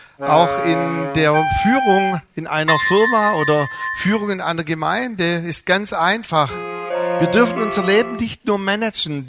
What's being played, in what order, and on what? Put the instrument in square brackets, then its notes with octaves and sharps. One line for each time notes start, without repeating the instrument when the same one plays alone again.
[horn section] C#3
G5
[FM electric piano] C6 A6 A#6
[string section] F3 [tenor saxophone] G#4
[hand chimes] C5 D#5 A#5 [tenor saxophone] C#5
[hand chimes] G4 D6 [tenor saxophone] E5